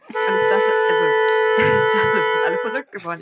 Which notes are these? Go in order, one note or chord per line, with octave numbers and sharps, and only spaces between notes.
A4 B4